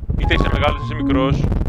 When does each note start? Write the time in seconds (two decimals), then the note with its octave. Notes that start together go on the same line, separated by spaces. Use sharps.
0.24 G#5
0.36 C#6
0.48 G6
0.62 C6
0.82 A#2
1.00 C#4
1.12 D#3
1.29 C#3